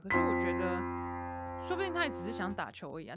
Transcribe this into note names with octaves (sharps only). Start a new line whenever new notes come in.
F2 C6 B6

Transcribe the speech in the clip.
可是我觉得，说不定他也只是想打球而已啊。